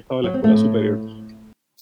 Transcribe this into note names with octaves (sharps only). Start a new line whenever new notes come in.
F#3
C4
A3
A2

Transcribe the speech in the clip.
estaba en la escuela superior.